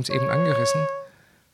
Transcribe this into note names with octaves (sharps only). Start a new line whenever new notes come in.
C#5